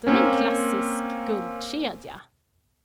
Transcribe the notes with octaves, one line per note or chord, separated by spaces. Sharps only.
A#3 C4 C#4